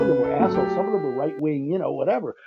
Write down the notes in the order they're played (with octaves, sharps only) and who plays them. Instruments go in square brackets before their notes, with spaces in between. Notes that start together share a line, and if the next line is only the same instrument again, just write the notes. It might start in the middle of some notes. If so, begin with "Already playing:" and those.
Already playing: [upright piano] C#3 [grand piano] B4
[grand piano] A4
[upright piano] F#3 A3
[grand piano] G4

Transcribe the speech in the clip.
of them were assholes, some of them were right wing, you know, whatever.